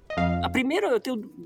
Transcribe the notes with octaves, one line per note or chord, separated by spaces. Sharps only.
D#5
F2 F5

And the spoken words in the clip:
a primeira eu tenho